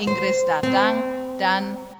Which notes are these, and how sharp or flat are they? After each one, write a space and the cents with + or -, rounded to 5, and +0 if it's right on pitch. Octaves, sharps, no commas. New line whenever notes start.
C5 -15
C4 -25